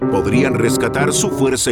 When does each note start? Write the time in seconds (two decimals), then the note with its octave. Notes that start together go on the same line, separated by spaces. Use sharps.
0.02 C3
0.33 D#3 F#3
0.66 C3
0.99 D#3 F#3
1.31 C#3